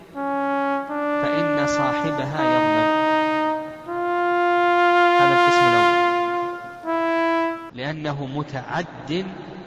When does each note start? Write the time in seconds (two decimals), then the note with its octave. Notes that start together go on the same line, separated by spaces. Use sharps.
0.16 C#4
0.90 D4
2.39 D#4
3.88 F4
6.86 E4